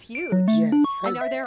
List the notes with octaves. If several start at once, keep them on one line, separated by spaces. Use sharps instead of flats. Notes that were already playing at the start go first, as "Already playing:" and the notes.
D7
F#3
A3
D4
C#6
E6
E5